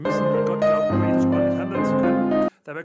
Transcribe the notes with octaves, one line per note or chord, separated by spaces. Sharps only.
D3 G#3 D4 C5
A#4
D#5
G#2 F3 C4
D5
D3 G#3 C4 C5
F4
D#4